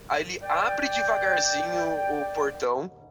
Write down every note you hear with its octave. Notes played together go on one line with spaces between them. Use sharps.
D5 G5